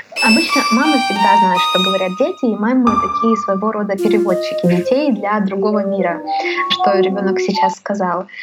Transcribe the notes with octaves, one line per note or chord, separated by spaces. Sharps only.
E7
D6
G5
A#5
D#6
D6
F4
D#5
C5
G4
D5
B4
D#4
G5
F4
C#6
F#5
F#4
C4
F#4
A5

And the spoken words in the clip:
Обычно мамы всегда знают, что говорят дети, и мамы такие своего рода переводчики детей для другого мира, что ребенок сейчас сказал.